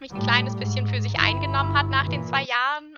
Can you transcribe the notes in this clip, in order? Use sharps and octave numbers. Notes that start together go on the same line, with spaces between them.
A2 G3
G#2
G1 E4
A#2 E3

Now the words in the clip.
mich ein kleines bisschen für sich eingenommen hat nach den zwei Jahren